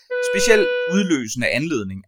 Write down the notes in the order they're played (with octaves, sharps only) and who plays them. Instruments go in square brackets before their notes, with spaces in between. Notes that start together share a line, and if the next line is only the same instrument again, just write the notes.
[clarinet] B4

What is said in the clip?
speciel udløsende anledning.